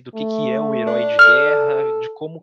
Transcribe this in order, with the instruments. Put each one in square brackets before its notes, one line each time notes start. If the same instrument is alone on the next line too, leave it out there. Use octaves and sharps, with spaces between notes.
[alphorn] A3
[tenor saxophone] D4
[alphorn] A4 [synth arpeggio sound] F6